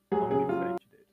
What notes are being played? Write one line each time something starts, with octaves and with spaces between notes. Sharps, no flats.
F#3 G#4
C#3 G#4
F#3 F4